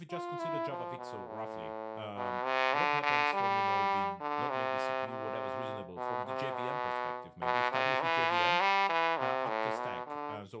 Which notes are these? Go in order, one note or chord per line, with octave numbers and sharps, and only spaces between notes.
F4
E4
F3
B2
A2
B2
C3
D3
D3
G3
D3
C3
C3
B2
C3
B2
B2
C3
E3
F3
G3
E3
C3
A2
B2
D3